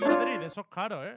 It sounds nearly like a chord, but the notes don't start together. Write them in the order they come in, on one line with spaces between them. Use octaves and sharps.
C#5 D4 F4